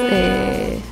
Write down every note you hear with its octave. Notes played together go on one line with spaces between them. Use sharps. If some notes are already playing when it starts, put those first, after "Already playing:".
Already playing: B3